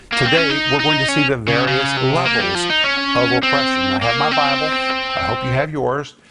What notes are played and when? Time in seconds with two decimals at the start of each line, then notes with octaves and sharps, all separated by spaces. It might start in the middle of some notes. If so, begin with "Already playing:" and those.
0.13 A#3
0.25 C4
0.37 C#4
0.50 D#4
0.80 D#4
1.09 C#4
1.48 C#3
1.67 C#3
1.97 C3
2.25 A#3
2.40 G3
2.55 F3
2.70 D#4
2.84 C#4
3.43 C4
4.02 A#3
4.31 C4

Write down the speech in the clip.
Today, we're going to see the various levels of oppression. Now, I have my Bible. I hope you have yours.